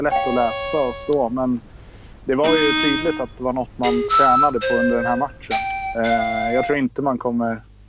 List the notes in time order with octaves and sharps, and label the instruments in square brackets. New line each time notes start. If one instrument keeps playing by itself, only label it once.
[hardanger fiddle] C#5 [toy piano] F5 G5
[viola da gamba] D#4
[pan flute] G#4
E6
C5
G5
F5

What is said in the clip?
lätt att läsa och stå. Men det var ju tydligt att det var något man tränade på under den här matchen. Eh, jag tror inte man kommer